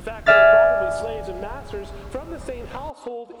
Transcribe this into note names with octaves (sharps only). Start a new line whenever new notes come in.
G#4 D5 E5 F6 A6